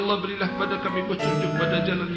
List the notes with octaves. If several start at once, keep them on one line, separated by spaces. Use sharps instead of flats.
B3 C#4
C#5 B5 C#6
D3 D#3 D4 A4 E5
G#1 F#3 A3 A#3 B4